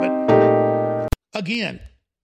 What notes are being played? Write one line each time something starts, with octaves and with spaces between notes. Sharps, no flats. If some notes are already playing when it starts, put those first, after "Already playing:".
Already playing: C4 D#4 G4
A#2 A3 D#4 G4